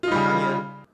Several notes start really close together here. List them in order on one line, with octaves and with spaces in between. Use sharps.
F4 D#4 G3 C#3